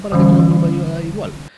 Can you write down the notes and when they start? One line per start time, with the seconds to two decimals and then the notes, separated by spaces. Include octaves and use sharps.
0.12 D3 E3 G3 C#4